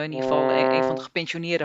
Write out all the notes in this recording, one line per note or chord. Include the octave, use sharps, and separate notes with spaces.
C3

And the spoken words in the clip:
in ieder geval een, van de gepensioneerde